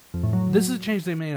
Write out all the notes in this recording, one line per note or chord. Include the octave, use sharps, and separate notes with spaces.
F2
A2
F#3